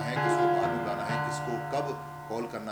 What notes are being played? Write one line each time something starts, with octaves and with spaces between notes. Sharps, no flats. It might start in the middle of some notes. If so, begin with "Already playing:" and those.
Already playing: D3 E4
D3 G#4
F4
E4
F4
E2
D3